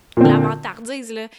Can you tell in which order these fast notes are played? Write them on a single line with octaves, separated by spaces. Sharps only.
A#2 C4 D3